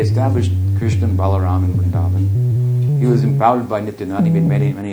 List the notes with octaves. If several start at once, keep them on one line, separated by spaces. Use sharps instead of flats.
G2
A2
G2
F#2
G2
G2
F#2
F#2
F#2
G2
B2
A2
B2
D3
C#3
E3
C#3